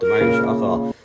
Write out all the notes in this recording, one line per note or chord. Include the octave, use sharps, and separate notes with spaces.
A#4
A#2 C#3